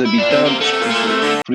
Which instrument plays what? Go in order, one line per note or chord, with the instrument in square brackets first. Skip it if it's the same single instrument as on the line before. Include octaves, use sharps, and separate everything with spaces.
[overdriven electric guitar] E4
[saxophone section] A#2 [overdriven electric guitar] D4
[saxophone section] C3 [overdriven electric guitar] C4
[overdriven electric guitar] A#3
[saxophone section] D3 [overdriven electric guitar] A3
[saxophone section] C3
A#2
[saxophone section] A#2 [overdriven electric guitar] A3
[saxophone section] C3
D3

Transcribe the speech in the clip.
habitantes, porque, por